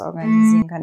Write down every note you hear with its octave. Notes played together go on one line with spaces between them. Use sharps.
A3